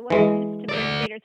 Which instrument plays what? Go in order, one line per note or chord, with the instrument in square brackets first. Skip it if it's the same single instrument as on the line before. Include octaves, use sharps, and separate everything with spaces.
[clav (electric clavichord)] E3 G#3
[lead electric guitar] A3 D5